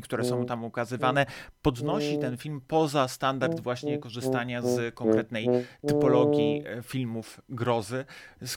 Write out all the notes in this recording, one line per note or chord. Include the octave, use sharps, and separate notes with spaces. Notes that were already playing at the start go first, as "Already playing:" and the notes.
B2
D3
D3
E3
D3
C3
B2
A2
B2
D3